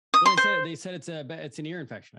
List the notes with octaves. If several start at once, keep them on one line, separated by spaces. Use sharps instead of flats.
D#6
C6
C5